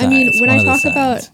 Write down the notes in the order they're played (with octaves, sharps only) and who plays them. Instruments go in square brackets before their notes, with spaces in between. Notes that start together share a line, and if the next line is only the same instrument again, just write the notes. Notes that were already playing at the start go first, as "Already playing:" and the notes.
[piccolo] E7